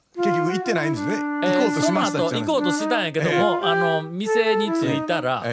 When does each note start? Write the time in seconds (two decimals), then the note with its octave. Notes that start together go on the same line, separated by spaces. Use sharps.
0.16 F4
0.48 F#4
0.64 F4
0.79 E4
0.95 D4
2.56 D4
2.78 D#4
3.30 F4
3.61 G4
4.24 A4
4.45 A4
4.66 E4
4.86 D#4
5.09 D#4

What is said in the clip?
結局行ってないんですね。えー行こうとしましたその後行こうとししたんやけども、あの店に着いたら、ええ。